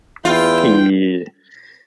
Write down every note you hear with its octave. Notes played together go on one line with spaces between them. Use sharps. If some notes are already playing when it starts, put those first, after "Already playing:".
E2 E4 F4 G5